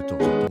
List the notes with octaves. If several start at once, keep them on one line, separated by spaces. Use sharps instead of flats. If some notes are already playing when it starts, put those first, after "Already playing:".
Already playing: C#4
D#3 G#3 B3